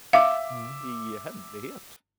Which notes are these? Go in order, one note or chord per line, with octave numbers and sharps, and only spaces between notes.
E5 F5 D6